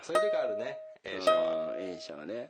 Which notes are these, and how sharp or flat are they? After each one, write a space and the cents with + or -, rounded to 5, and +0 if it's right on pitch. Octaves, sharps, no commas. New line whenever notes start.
D#5 +15
D#5 +30